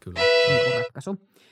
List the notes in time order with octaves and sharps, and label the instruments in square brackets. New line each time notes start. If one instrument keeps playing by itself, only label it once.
[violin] B4 E5